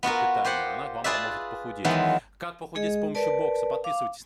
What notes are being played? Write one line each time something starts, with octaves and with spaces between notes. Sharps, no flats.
B3 F4 F#4 A#4
F4 G4 C5 F#5
F4 G#4 B4 D5 E5
D#3 E3 F#3 G#3 B3 F4
G#3 G#4 D#5
A#4 B4 D5 A5
F5 D6